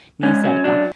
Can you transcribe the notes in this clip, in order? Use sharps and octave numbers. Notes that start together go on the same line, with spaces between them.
G#2 C#4
F#3 C#4
F#3 D4